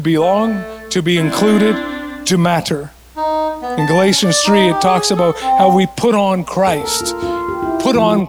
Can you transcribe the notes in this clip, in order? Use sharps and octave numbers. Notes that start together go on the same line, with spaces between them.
A3
C4 D4 E4
D#4
B3
A5
C#4
D5
D#4
G4
G#4
A4
C4
A4
A#4
F4
F4
G4
E4
F3